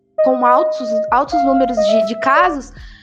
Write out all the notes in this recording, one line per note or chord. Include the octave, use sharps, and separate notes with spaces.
D#5
F5
D#5
E5
D5